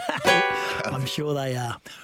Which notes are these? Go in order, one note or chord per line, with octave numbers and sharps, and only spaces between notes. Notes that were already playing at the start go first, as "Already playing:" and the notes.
F#4 G4 B4 C#5 G5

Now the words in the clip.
I'm sure they are.